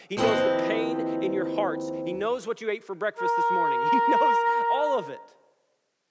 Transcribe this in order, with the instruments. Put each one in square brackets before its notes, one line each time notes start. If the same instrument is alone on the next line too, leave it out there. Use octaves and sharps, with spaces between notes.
[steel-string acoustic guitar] D#2 F3 C4 E4 B4 D#5
[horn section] A#4 A#5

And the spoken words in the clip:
He knows the pain in your hearts. He knows what you ate for breakfast this morning. He knows all of it